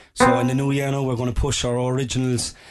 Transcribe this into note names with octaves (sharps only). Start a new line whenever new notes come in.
B3 C4